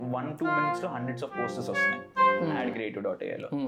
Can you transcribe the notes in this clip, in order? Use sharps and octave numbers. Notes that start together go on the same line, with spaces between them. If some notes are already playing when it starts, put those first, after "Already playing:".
Already playing: A#2 F3
A#2 F3 F4
G2 F3 G4
C#5
G2 F3 C5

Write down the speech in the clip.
వన్ టూ మినిట్స్లో hundreds of posters వస్తున్నాయి. Ad creative dot ఏఐలో